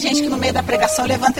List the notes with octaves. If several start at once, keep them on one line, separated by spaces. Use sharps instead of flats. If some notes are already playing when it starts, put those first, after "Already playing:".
D4
F2
D#5
G2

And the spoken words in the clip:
gente que no meio da pregação levanta